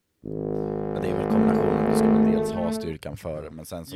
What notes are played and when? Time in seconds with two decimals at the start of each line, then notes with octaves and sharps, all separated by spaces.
0.24 G#1
1.30 A3